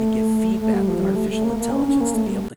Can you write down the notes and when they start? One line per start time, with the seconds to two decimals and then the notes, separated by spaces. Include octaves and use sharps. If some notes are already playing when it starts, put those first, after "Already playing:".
Already playing: A3
0.60 A3
0.73 G3
0.88 F3
1.02 G3
1.16 A3
1.30 A3
1.44 A#3
1.59 A#3
1.72 C#4
1.82 D4
1.86 C#4
2.01 A#3
2.14 A3
2.27 G3